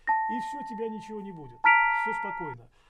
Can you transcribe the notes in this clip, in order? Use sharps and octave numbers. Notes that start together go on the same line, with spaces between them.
A5 A#6
A5 A#5 F6 B6 D7 F7